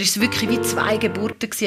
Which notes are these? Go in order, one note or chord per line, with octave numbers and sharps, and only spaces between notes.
G2
D3 A#3 F4